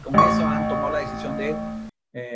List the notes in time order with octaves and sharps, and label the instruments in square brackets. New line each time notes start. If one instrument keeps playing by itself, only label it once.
[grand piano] A1 C#6